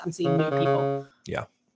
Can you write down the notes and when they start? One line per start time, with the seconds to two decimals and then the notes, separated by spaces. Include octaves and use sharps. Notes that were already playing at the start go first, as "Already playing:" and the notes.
0.25 C#3
0.38 D#3
0.51 C#3
0.65 C#3
0.78 C#3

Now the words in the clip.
i'm seeing new people. Yeah